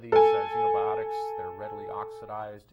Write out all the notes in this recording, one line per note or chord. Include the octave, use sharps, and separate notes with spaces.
A4 G#5